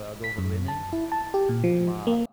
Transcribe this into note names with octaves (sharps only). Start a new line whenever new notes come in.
B6
F#2
A5
E4
A5
G4
A#2
F3
A#3